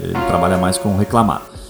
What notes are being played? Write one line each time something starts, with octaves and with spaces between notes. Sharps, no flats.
F#3 C#4 F4